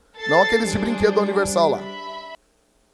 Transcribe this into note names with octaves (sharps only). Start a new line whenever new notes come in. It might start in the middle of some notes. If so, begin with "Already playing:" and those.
A4 A6 C7
G3 D4 G#4 C5
D4
E5 B5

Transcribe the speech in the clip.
Não aqueles de brinquedo da Universal lá.